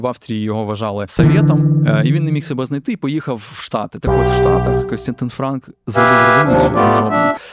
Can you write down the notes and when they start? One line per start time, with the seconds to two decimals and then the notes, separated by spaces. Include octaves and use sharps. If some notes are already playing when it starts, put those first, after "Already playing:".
1.19 D3 E3
4.07 B1 G4
5.96 G4 B4 E5 F5 G#5
6.45 D#2 C3 F3 D4
6.75 A3 B3 F4 G4 D5
7.10 D4 E5